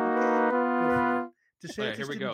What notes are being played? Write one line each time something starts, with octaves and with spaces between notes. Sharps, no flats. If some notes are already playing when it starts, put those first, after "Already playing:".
Already playing: A#3 D#4 F#4
B4
B3 F4
B4